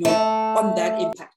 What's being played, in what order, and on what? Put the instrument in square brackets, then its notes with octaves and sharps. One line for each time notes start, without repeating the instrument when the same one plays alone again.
[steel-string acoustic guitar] A3